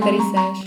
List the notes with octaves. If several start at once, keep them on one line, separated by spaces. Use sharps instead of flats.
G3 C4 G#5 C6
A#5 C#6
A#5 C#6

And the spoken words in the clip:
které seš.